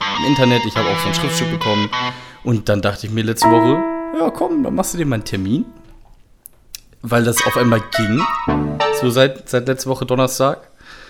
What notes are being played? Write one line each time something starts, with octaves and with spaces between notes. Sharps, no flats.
G2
A#3 A#5
E3
A#4 B4
B2
E4 A#5
B5 C#6 D#6 G6 G#6 A#6
E5 F#6 A#6 C#7
A#5 B5 C#6 D#6 E6
D2 B2 D3 A3
A4 D5 G5 A5 A#5 E6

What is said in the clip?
im Internet. Ich habe auch so ein Schriftstück bekommen. Und dann dachte ich mir letzte Woche, ja komm, dann machst du dir mal einen Termin. Weil das auf einmal ging. So seit, seit letzter Woche Donnerstag.